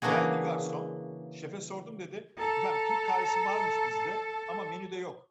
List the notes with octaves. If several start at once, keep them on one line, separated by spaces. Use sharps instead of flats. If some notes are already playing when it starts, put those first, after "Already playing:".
C#3 E3 A#3 D4 F#4 G#4
A4 A#5